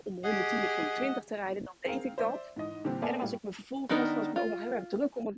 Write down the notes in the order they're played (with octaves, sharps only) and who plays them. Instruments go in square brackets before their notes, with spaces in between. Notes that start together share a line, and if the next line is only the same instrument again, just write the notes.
[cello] G4 G#4 [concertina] D#5 F#5
[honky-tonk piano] C4 G#4 A#4 F5
C5 D5 E5
G#2 E3 D#5
A#2 D3 E3 G3 C4
A#3 B3 A4 D5 E5 G#5
A2 G3
[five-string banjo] D#3 B3 D4 D#4 A#4
F4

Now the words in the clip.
om 110 of 120 te rijden, dan deed ik dat. En dan was ik me vervolgens, was ik me ook nog heel erg druk om